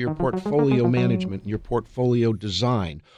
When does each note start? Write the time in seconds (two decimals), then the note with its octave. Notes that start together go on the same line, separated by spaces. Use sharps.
0.07 D#3
0.20 F3
0.33 F#3
0.46 G#3
0.59 A#3
0.71 G#3
0.84 F3
0.97 F#3